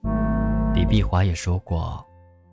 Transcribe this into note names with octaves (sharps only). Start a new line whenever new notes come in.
G#1 D#3 F#3 A3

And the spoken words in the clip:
李碧华也说过